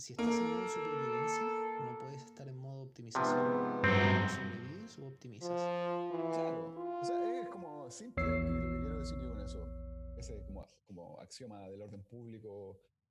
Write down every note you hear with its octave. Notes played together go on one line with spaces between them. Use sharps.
A#3 A4
G#2 C3 F3 B3
G2 F#3 C4
F3
E3
F4
A#1 E2 C#5 E6 C7